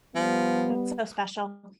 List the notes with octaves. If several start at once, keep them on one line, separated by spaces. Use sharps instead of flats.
F3 G3 B3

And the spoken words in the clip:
That's so special.